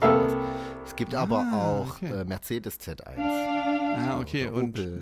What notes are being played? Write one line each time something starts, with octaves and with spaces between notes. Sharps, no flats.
C2 A#3 B3 A4 E5 F5
D4 F5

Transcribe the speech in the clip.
sowas. Es gibt aber auch okay. äh, Mercedes Z1. Ah, okay, Oder und Opel.